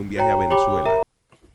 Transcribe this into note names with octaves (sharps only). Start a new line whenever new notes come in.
F#4 C#5 G5 A#5
G4 C#5 G5 B5 D6
A#4 E5 A#5